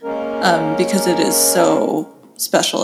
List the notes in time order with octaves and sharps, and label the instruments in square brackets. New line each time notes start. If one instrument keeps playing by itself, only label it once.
[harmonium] G#3 A#3 C#4 A#4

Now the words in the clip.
um, because it is so special